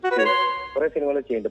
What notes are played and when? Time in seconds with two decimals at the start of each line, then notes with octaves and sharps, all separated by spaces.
0.04 F#4
0.11 B4
0.19 C#5
0.26 C6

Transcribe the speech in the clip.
കുറെ സിനിമകൾ ചെയ്യുന്നുണ്ട്.